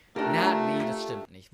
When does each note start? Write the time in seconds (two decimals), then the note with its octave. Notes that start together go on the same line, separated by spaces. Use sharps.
0.16 A3 D4 F4 G4 A#4 D5 A#5